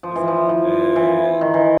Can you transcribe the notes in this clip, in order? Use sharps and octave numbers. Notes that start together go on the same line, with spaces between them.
F3
E3
F3
F3
E3
D#3
E3